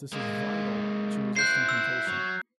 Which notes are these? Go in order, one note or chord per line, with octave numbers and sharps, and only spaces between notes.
G#3 A#3
E4 C5 F#6 G6 C7
E6
F#3